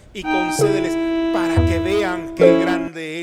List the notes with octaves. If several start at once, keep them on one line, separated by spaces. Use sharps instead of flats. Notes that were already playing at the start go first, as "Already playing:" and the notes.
D#4 G5
C#3 E4 G#4
E2 G2
F3 C#4 E4 A4 C5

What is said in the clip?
y concédeles para que vean qué grande